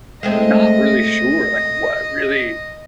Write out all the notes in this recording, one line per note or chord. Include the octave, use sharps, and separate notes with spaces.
G#3 A3 C4 D#5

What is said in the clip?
are not really sure, like what really